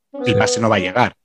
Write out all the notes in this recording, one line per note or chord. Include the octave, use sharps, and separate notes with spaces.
C#4
B3
C#4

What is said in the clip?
el pase no va a llegar.